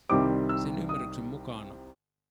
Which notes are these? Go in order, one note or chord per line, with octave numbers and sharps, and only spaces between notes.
C2 C3 D#3 G3 C4 D6
E6
D#6